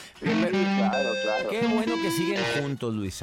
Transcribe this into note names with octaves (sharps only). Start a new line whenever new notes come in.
F3 A3
G3
C5
A#3
E4
A#4 D5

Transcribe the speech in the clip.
Sí, claro, claro. Qué bueno que siguen juntos, Luis.